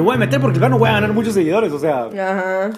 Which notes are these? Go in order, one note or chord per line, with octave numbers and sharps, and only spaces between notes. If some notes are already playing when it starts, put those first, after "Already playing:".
Already playing: A#2 A3 D#4 G4
C3
G2